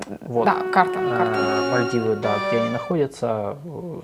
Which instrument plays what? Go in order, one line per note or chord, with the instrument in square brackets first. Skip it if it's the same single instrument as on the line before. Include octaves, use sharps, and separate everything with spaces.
[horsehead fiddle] F#4
[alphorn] C#4 [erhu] F6
[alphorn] G3 [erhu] D5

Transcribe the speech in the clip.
вот. Да, карта, карта. А, Мальдивы, да, где они находятся,